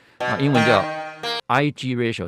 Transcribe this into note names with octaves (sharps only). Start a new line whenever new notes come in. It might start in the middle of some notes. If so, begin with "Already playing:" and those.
B2
D#3
A#3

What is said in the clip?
啊，英文叫 IG ratio。